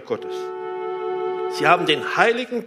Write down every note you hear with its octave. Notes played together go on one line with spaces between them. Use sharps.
F#4 A4